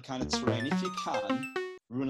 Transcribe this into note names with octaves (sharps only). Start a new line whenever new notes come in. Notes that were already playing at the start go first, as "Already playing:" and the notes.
D2
A#3
A2
A6
F#3
D#6
D6
C5
C4
E7
F#4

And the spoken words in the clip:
kind of terrain, if you can, run